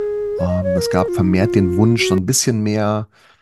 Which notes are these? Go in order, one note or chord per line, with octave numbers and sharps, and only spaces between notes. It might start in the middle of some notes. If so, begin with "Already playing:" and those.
Already playing: G#4
C#5
D#5
C#5
A#4
F4
D#4
F4
F#4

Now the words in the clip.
Ähm, es gab vermehrt den Wunsch, so ein bisschen mehr,